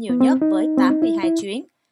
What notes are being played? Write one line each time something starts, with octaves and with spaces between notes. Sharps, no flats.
B3
C4
D#4
C4
D#4
E4
E4